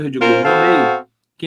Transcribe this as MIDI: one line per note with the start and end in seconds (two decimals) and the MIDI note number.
0.21 0.40 61
0.21 0.40 65
0.21 0.40 70
0.21 0.40 72
0.45 0.95 59
0.45 0.95 60
0.45 0.95 66
0.45 0.95 69
0.45 0.95 77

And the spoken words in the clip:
Rede Globo no meio, que